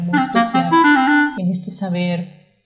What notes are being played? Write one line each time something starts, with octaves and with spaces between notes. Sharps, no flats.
D4
C4
A#3
C4
E4
D4
C4
D4